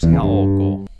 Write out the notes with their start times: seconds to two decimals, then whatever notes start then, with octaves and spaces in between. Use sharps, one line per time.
0.03 E2
0.13 C#3
0.23 G2